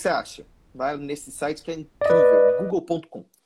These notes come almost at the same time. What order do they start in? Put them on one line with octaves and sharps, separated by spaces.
D5 D#5 B4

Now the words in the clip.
você acha. Vai nesse site que é incrível, google.com.